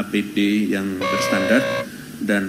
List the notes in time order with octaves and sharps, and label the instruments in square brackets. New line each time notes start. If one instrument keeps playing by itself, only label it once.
[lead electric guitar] B4 C#5